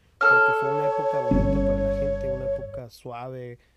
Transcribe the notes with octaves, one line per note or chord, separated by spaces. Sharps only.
A4 C#5 F6
G1 C#4